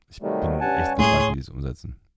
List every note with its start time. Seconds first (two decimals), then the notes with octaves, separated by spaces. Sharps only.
0.22 C3 D#3 F#3 G3 A3
0.61 G2 C#4 F#5 G#5 A5
0.99 A2 G#4 C#5 C6